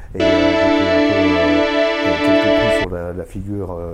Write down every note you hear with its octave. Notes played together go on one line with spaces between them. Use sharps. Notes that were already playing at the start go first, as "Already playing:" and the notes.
D4 E4 A4 D5 E5